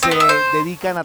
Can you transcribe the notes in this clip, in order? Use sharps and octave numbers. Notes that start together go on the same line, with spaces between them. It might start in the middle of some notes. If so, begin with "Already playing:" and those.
C4
B3
E5
C5